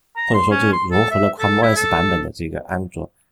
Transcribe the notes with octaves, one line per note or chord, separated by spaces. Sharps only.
A#5
C6
C#4
C6
A4
E5
A4
E4
A4